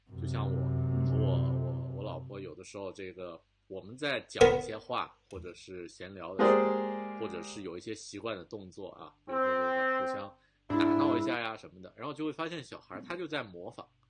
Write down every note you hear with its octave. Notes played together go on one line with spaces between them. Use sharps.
F#2 C3
B3 A#4
G#3 A#3 G4 G#4 C5 D5
C4
G#2 D4 E4